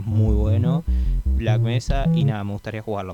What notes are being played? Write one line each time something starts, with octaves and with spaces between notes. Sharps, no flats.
G#2
B1
G2
E3
B1
F1
C2
A#2
D1
E3
C#3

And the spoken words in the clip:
es muy bueno. Black Mesa y nada, me gustaría jugarlo.